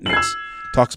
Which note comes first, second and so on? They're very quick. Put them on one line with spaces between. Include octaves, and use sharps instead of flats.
F#7 C7 G#6 E6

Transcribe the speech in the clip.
And it's talks